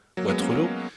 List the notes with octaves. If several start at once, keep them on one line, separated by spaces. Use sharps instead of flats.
F#3 A#3
G#3 B3
A#3 C#4
F#3 A#3